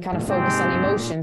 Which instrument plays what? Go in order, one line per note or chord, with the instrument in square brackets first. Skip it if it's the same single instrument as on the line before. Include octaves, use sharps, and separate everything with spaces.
[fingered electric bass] G#2
A#2
[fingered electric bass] G#2 C3 [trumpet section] G#3 C4 G4
[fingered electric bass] G2
G#2
A#2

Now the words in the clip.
kind of focused on emotion.